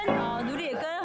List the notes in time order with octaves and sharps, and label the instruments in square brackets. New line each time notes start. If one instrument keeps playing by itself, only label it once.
[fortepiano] A2 E3 G3 C#5